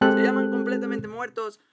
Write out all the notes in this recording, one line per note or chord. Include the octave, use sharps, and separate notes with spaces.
G#3 C4 G4 A4 F#6